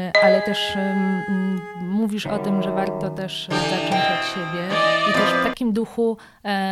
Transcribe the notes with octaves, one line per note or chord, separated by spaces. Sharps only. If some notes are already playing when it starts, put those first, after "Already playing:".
G#4 D#5
F#2 D#3 G3
D3 E3 G4
B2 C4 G5
E3 D5 D#5
F3 C4 B4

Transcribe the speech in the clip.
ale też mówisz o tym, że warto też zacząć od siebie i też w takim duchu